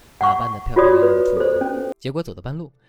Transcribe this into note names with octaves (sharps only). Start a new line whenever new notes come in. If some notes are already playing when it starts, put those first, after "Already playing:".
F#5 C#6
F4 F#4 C#5 D5 D#6
B4
A4 C5
C#4